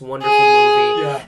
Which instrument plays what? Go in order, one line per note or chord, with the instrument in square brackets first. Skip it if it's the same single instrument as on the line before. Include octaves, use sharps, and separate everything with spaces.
[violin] G#4